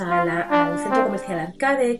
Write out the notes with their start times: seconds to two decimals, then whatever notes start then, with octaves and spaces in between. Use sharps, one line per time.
0.11 F4
0.51 D4
0.91 C4